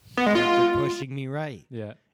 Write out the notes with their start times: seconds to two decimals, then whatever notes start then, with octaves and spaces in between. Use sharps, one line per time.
0.17 B3
0.26 G#3
0.35 F4